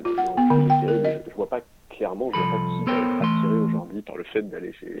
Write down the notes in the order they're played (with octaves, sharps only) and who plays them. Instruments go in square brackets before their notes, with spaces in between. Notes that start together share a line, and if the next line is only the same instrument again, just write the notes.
[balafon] F4
F#5
B3
D3
G5
A#4
D#5
[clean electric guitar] C2 F3 A4 B5
B3 A4 A#4 C5 C#5 G5
E3 A3 C6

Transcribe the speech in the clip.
le, recul il est terrible et je, je vois pas clairement, je vois pas qui va être attiré aujourd'hui par le fait d'aller chez les